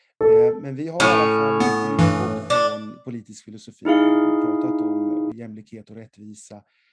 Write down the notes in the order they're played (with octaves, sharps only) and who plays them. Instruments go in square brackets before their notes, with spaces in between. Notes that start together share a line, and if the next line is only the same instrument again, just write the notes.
[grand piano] A4
[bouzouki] A2 C#4
[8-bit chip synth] B3
G2 E3
[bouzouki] D4
[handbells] D#4 E4 G#4 F5